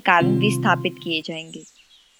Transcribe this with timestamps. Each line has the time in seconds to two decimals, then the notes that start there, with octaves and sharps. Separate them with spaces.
0.20 C3 D#3 G3 C4 F4 C6